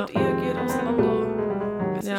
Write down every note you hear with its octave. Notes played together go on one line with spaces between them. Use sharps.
F2 C3 D#3 G#3 C4
B3
C4
B3
A#3
C2 B2 G#3 A3 B3
G#3
G3
G#3
C3 D#3 F#3